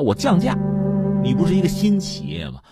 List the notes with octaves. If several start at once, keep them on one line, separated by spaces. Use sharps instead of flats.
D2 G3